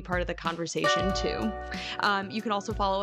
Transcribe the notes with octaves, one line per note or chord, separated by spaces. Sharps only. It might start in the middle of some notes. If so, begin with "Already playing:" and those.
F#4 D5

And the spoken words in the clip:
part of the conversation too. Um, you can also follow